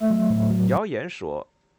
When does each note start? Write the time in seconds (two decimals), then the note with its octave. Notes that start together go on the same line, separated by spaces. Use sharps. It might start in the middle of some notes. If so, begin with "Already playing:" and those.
Already playing: A3 E5
0.10 F#3
0.30 A2
0.50 F#3